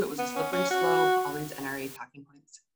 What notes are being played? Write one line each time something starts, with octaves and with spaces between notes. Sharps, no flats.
B3
C#4
C#4
F#4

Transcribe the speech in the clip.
It was a slippery slope, all these NRA talking points.